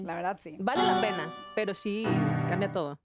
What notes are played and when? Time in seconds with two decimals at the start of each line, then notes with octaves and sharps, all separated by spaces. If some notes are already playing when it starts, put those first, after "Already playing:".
0.76 B2 G3 F#4
0.97 D5
2.04 G2 B2 D#3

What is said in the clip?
La verdad, sí. Vale la pena, sí. pero sí, cambia todo.